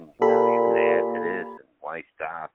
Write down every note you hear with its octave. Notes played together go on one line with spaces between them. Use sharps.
A#2 G4 A4 B5